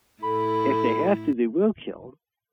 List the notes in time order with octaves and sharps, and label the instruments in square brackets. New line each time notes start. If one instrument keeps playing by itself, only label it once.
[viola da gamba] A2 E4 [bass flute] A4 [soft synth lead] B5